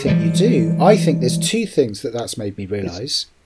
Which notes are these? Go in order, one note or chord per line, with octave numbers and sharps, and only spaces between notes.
E3 F3 G3 G#3